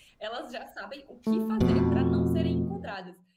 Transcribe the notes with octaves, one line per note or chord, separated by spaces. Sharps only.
A3
F2 B2